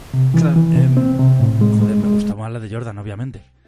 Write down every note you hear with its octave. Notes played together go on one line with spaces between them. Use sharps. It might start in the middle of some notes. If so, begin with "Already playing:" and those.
C3
E3
E3
C3
C4
C3
A2
G#3
G#3
G#3